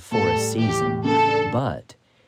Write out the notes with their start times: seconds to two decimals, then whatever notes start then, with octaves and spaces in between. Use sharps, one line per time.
0.12 A2 A4
0.35 G3
0.58 E3 G4
0.82 A2
1.05 C#3 A4
1.28 D4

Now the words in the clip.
for a season, but